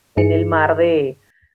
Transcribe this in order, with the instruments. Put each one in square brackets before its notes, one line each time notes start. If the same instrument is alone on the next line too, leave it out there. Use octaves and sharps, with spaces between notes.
[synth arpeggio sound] G2 D#4 G#4 C#7